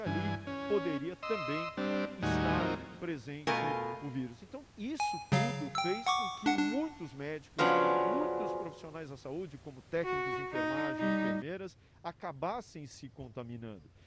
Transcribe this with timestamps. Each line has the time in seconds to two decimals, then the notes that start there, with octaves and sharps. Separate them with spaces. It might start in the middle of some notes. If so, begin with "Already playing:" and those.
0.06 G2 E3 G#5
0.47 C#4
1.23 D#5 C6 E6
1.77 G3 C4 D4
2.23 D#2 A2 G3 D#4 F#4 G#5
2.60 F3 F#3 C4 D#4 A#4
3.47 B2 A3 F4 A#4 G#5
5.00 G#5
5.32 C#3 F#3 F5
5.75 G5 E6
6.07 F#5 C#6 D6
6.46 D4 F#5
6.58 D4
7.58 C#3 F3 F#3 B3 C#4 D4
10.04 F#4
10.53 D#4
10.98 G3 D#4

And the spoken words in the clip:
ali poderia também estar presente o vírus. Então, isso tudo fez com que muitos médicos, muitos profissionais da saúde, como técnicos de enfermagem, enfermeiras, acabassem se contaminando.